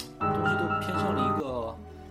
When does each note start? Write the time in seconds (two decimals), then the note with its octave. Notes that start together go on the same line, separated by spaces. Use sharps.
0.20 G2 D#3 G#3 E6
0.46 F6
0.70 E6
0.94 G2 D#3 G#3 E6
1.19 D#6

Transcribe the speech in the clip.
东西都偏向了一个